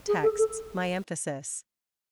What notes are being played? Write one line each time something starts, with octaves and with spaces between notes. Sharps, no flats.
G#4
A4
A4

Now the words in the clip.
Texts, My Emphasis.